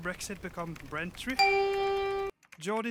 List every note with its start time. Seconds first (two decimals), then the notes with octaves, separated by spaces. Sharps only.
1.39 G4 G5 D7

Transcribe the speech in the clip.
Brexit become Brentry? Geordie